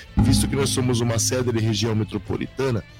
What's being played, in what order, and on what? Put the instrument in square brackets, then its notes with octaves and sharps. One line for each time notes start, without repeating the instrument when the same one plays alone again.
[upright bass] G#2 C4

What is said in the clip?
visto que nós somos uma sede de região metropolitana